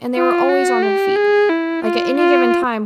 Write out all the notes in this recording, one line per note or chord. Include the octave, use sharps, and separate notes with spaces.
F4
F#4
G4
G#4
E4
F4
F4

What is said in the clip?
and they were always on their feet. Like at any given time,